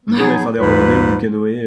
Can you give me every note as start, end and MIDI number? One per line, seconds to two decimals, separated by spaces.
0.18 0.43 53
0.18 0.43 54
0.18 0.43 59
0.18 0.43 63
0.18 0.43 68
0.58 1.18 39
0.58 1.18 44
0.58 1.18 52
0.58 1.18 55
0.58 1.18 65
0.58 1.18 71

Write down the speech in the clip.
On allait faire des randonnées ou du canoë.